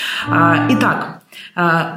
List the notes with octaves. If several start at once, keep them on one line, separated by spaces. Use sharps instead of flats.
A#2 D4